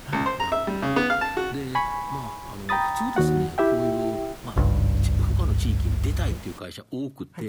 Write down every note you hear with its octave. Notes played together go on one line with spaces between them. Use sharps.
C#2
C5
A#5
E5
G3
C#3
B3
F5
A5
F#4
G#5 B5 C#6
G5 A#5 B5 D#6 A6
D#2 F#4 F#5
E4 G4 E5 G5
G#1 C#2 G2